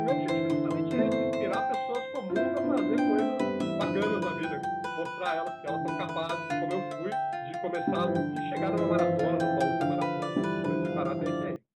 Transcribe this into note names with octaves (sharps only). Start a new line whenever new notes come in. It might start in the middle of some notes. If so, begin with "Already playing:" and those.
Already playing: E3 G5
D3 C5
E3 C5
D3 C6
E3 C6
B3 C5
A3 C4
C5
C5
G5
C5
C5
C6
F4
C4 E4 C5
E4 C6
B3 D4
C5
B3 D4
G5
B3
A3 C4 E5
G3 B3 B4
E3 G3 E5
D3 F3 B4
B4
B4
G5
G5
B4
B4
G5
E5
E3 G5
D3
B4
E3
B4
B4
D3 F4
C5
E5
G5
F4
F4
G5
G3
F3 G5
E3
D3 G5
G5
E3 C5
F3
E3 E5
F3
E3 F4
F3
E3 F4
G5
G5
D3 F3 F5
B4
D5
E3 G3
B4
D3 F3 B4
F3 F5
E3
F5
D3 F3
D5